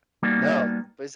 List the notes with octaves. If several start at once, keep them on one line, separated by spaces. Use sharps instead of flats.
G3 A#3 B3 D4 D#4 F#4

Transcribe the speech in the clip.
Não, É, pois